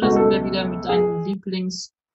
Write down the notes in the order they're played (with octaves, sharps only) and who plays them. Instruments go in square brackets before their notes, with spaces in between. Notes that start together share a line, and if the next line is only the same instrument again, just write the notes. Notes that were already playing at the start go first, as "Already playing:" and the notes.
[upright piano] C#2 B2 A3 F#4
A4
G#4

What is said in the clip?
Da sind wir wieder mit deinen Lieblings-